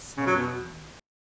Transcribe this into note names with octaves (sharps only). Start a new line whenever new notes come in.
C#3
F#3
B2